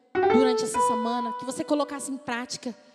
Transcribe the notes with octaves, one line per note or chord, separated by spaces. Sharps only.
F#4
G4
A4
B4